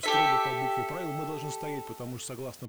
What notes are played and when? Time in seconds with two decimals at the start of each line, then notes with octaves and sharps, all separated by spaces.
0.03 G4 A4 E5